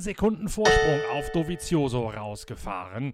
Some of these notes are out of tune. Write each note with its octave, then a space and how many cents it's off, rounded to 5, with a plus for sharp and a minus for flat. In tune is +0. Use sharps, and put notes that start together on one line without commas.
A4 +0 D#5 +0 F#5 +0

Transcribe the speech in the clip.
Sekunden Vorsprung auf Dovizioso rausgefahren.